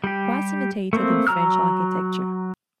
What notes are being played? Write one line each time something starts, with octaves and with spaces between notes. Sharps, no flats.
G3 G4
A3 A#3 C4
F#3 A#5 E6 F6